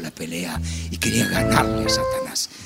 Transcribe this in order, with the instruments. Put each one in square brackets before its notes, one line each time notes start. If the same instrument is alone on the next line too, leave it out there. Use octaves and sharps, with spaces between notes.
[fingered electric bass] E2
[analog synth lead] G#6
[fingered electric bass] E1 A#1 [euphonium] A2 [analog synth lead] E5
[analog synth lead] C5